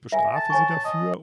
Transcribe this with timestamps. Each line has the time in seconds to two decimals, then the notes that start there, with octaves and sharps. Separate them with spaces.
0.12 E5 G#5
0.36 A5
0.50 C#5 G#5 C#6
0.85 D#5